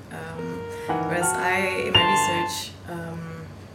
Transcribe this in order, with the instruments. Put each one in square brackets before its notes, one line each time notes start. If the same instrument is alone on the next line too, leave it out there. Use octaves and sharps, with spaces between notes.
[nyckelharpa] A#4
[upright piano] D#3 E3 F#5
[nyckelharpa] F#4 [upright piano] F#5 A5 F6
[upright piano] G1 [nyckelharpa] A5 C6 [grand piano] F7